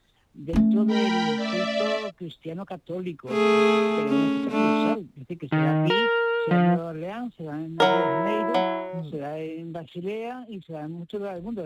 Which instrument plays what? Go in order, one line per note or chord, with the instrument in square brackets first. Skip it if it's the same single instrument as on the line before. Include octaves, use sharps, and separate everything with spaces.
[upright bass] A3 C#4
[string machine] A#4 G5 B5
D5 E5
[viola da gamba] A3 G#4
C#4
A3 D4
[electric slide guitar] D#3
A#4
F3
[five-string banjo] F#3 A#4 [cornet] E4
[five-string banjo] F#3